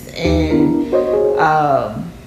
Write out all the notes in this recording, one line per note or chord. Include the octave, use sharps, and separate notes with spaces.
D#2 D#4 G4
B3 D4 E4 A#4
F#4 C5 C#5 D#5
G#4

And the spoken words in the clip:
and um,